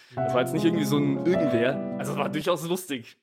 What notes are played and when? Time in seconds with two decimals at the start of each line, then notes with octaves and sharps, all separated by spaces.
0.17 C3 E5 F#5
0.36 F3
0.57 G#3
0.76 G#3
0.95 F3
1.15 C#4
1.34 B3 D5 E5
1.54 E4
1.73 G3
1.92 G3
2.12 G3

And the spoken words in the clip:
Mhm. Das war jetzt nicht irgendwie so ein irgendwer, also es war durchaus lustig.